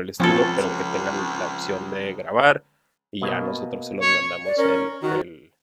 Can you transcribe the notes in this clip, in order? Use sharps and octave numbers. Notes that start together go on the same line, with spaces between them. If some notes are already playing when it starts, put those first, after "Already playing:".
C#2 F3 C4 C#4 F4 A4
B2 A#3 D#5
C#5
D5
C#4 A#4
D#3 F#4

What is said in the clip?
el estilo, pero Sí. que tengan la opción de grabar y ya nosotros se los mandamos el, el,